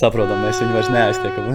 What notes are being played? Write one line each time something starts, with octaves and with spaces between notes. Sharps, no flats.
F#4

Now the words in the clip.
saprotam, mēs viņu vairs neaiztiekam.